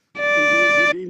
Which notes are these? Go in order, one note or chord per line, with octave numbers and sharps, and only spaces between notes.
D5